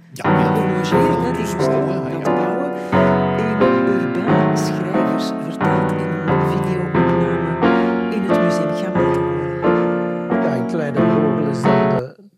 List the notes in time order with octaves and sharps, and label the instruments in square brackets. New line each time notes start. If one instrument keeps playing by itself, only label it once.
[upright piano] G2 D#3 F#3 B3
E2 C3 F3 G#3
D3 G3 C4 E4
F#3 B3 D4 F4 G#4
F#2 C#3 F#3 B3 E4
A#2 G3 C4 F4
G#2 D#3 F#3 A3
F#3 A3 C4 D#4
G2 D#3 F#3 B3
F2 D3 G3
E2 C3 F3 G#3
F#3 A#3 C#4 F4
F3 A3 D4
F2 C#3 F3
F3 A#3 D4 F4 A4
F#3 A#3 C#4 E4
A2 F3 A3
C#3 F#3 A3